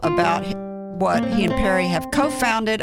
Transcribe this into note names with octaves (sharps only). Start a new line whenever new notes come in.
F4
G3
A#3
C4
A#3
A3
C4
D4
C4